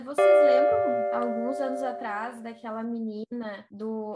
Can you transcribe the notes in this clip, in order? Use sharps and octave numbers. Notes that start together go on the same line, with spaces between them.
G4 D5 F5